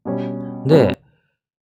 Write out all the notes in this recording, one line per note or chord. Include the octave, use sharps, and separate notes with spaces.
B2 G3 C#4
B2 G3 C#4